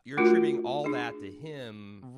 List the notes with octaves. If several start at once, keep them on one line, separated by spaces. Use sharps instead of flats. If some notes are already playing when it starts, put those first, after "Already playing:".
A3 D4 F4 F#4 A#4
D4 G#4